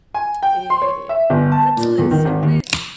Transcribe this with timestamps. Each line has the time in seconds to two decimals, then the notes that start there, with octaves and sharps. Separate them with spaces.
0.14 G#5
0.43 G5
0.70 C6
0.82 C#5
1.09 E5
1.30 G1
1.52 A5
1.77 A#2
1.98 E2
2.11 D#3
2.25 G#1
2.43 D#2